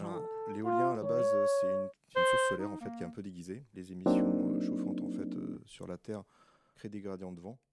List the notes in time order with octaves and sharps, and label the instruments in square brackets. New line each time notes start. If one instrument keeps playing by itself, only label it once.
[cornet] A4
F4
C#5
[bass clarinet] C5
D#4
A#3
[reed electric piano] F#3 A#3 C4 D4 D#4